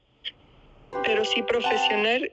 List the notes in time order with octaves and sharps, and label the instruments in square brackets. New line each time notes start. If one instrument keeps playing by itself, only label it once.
[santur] G4 B4 C5
[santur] C4 [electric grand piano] F#5 A5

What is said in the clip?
pero sí profesional